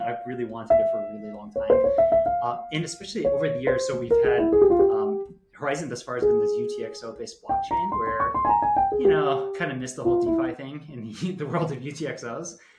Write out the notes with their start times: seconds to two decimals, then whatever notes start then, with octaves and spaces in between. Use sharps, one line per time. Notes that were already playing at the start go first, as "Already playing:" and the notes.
Already playing: F5
0.70 E5
1.56 C#5
1.70 C5
1.84 C#5
1.98 E5
2.12 E5
2.26 F5
3.25 C#5
3.67 C5
4.11 A#4
4.24 G#4
4.38 E4
4.52 G#4
4.61 G4
4.70 F4
4.79 G4
6.22 G#4
7.49 G5
7.71 A#5
7.92 C6
8.07 C6
8.20 C#6
8.34 C6
8.45 G#5
8.49 A#5
8.62 G#5
8.77 G5
8.92 G#4
9.05 G4
10.05 F4
10.26 E4